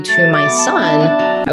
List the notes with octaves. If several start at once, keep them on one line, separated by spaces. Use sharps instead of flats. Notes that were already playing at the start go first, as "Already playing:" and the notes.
Already playing: F#3
A3 A6
D6
B3
A5
D4 E4 A5
D4 F#5
A5
F#3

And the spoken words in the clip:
to my son. I